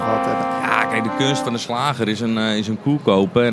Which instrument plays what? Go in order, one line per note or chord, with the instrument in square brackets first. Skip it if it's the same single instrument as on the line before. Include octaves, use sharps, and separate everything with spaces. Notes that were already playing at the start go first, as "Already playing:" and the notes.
Already playing: [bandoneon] A#3 C4
A#3 C4
C4 D4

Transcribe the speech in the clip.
gehad hebben. Ja, kijk, de kunst van de slager is een, eh, is een koe kopen en